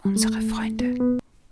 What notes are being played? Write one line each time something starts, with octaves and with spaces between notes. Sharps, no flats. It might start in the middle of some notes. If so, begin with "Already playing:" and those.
G3
A3
B3
B3